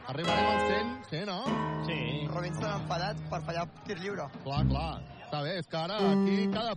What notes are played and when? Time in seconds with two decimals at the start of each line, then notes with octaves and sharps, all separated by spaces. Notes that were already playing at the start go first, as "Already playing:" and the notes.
0.24 E2 G#2 G#3 C5 E5
1.46 D#2 A3 B5
4.57 C2
5.99 G3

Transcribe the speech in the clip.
Arribarem al 100, sí, no? Sí. Robinson Home. enfadat per fallar tir lliure. Clar, clar. Està bé, és que ara aquí cada